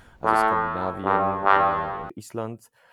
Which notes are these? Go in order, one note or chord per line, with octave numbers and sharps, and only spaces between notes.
A2
G2
G2